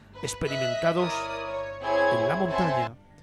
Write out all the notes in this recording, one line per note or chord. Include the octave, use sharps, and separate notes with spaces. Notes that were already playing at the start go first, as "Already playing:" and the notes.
B4
D#5 E5 F#6 B6
E4 A#4 C#5 D5 D#6
C#5
C4 E4 G#4 C#5 G#6
C4 C5 E5 F#5 G#5 A5